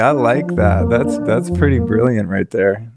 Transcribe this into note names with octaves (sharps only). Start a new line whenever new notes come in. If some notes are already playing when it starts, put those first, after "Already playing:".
D4
F3
F2
A#3
D4
F3
F2
A#3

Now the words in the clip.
I like that. That's that's pretty brilliant right there.